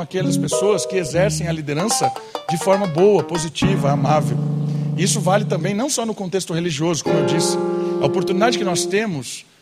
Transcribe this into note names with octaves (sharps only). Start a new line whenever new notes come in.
D3 F#3 C#4
G4 A#4 B4 D#5
D#2 D#3
F4
C4
G5
A3
D5
G5
A#3
G#4
C#5
D3
D#3
D#4
D3 F3 A3 C#4
F3 G3 F4 G#4